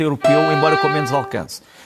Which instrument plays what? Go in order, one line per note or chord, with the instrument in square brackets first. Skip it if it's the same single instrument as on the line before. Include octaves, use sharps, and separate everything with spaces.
[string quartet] G4 [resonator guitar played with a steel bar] E5